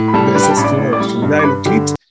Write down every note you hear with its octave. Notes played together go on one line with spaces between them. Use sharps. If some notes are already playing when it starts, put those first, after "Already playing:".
Already playing: A2
B5
G3 A4 A5
D4 B4 B5
G5
A5
A1 B5
D5 D6
A2
D5 D6
G3
G2
D6
G2 B4 B5
D3 G4 G5